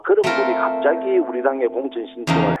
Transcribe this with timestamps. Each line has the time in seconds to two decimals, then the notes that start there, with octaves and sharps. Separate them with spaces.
0.24 A3 C4 F4 A#4
2.27 E2 C#3 F3 A#3 D#4